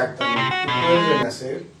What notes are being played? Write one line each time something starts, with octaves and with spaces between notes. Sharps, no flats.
C#4
C3
F#4
B2
B2
G#3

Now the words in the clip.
Exactamente. Tú puedes renacer.